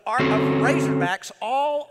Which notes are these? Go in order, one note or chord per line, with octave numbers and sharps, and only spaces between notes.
D3 C4 C#4 F#4 A4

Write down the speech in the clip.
of Razorbacks all